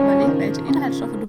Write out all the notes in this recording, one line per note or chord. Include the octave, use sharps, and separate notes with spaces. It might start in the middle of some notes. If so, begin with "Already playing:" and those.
Already playing: D#3 F3 C#4
C#3
D#3
C#3